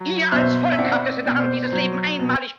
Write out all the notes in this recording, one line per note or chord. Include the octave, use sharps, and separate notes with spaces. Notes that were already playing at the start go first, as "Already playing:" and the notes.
Already playing: F#3
B2 C5 E5
E5
C4 D5 F#5
B2 D5
C5
C5
F#3
B2